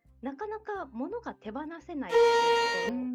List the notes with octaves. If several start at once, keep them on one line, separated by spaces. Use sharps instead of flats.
A#4